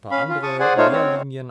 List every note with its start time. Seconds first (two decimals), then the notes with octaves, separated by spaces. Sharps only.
0.11 C#4 F5 B5
0.29 F4
0.43 A5 C#6 D#6
0.60 G#4 C5 D5 F#5 G#5
0.77 A3 D#4 F4 C5 C#5
0.92 C4 C#5